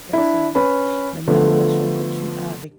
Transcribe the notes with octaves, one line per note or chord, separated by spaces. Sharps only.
D4 E4
C#4 B4 B5
D3 F3 A3 B3